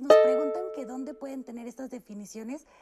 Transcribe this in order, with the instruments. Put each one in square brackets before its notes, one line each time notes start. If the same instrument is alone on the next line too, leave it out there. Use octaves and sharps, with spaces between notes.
[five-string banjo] A4 D#5